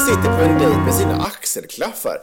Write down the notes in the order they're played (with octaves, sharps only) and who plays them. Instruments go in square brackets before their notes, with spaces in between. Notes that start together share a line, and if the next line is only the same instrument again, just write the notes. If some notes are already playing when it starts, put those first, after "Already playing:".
Already playing: [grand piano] C#4 F6
F#2
A#3
D#3
C#4
F#2
A#3
D#3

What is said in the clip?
sitter på en dejt med sina axelklaffar.